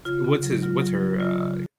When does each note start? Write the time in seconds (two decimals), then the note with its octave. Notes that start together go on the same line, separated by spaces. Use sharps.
0.05 C#3 F4
0.25 C#3
0.43 F#3
0.62 F#3 F4
0.82 F#3
1.01 F#3
1.19 F#3 F4
1.39 C#3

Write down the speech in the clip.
what's his, what's her, uh,